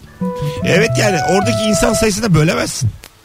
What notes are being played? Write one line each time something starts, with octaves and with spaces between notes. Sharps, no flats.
F#3 B4
D3
F#3 E5
E3
B2
F#5
A2 E5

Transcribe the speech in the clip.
Evet yani oradaki insan sayısını bölemezsin.